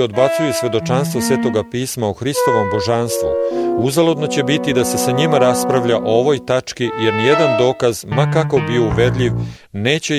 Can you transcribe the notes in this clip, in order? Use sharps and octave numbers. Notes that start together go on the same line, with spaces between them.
E4
E3
A#3
B4
F4 A#4 C#5
C#3 B3 F4
F#3 B3
A4
D#4 E5
D3
D#3
A#1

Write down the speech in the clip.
odbacuju svedočanstvo Svetoga pisma o Hristovom božanstvu, uzalodno će biti da se sa njima raspravlja o ovoj tački, jer nijedan dokaz, ma kako bio uverljiv, neće